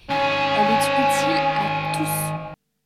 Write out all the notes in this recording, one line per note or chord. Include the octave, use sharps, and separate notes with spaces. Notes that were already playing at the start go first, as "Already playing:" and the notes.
D#3 C#4 G#4 G#5